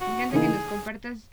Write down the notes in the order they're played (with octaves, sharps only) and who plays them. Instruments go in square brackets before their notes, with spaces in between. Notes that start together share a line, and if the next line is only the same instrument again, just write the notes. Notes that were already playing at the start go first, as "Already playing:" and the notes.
Already playing: [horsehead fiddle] F#4
[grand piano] C#3 E3 A#3 D#4 [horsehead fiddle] G#4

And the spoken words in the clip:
Me encanta que nos compartas